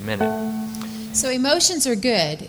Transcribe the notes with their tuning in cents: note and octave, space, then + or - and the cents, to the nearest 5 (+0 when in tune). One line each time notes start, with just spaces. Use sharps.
A3 +0 F#5 +30